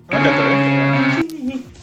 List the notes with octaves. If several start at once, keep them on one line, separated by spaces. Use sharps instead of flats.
C#3 C#4
D3
C#3
C3